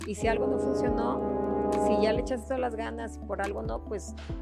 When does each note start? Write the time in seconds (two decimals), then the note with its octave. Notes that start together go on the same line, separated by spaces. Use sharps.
0.19 G1 C2 G2 G#3